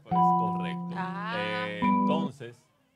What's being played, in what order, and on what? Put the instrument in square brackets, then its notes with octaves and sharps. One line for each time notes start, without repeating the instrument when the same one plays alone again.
[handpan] F3 [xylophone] F#5 B5
[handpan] G3 B3 [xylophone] B5 D7